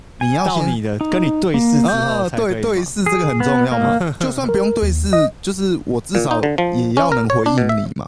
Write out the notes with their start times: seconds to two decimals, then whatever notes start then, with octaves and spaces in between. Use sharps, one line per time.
0.21 G#5
1.01 D#4
1.54 A#3
1.88 G6
3.06 G#4
3.40 B3
3.72 A#3
4.49 A#4
4.82 D#2
5.13 D#5
6.15 A#2
6.31 D#4
6.43 D3
6.58 F3
6.97 C#4
7.12 A#4
7.30 C#5
7.46 D4
7.58 B2
7.69 E5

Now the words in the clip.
你要先到你的跟你对视之后对对视这个很重要嘛。就算不用对视，就是我至少也要能回应你嘛。